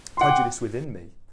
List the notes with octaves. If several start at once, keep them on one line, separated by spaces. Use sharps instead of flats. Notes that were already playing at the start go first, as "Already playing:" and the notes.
F#5 G5 C6 D6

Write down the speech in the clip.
prejudice within me.